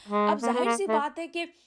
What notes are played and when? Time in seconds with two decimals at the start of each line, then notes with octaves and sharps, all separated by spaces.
0.08 G#3
0.42 A#3
0.54 B3
0.65 A#3
0.88 A3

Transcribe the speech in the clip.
اب ظاہر سی بات ہے کہ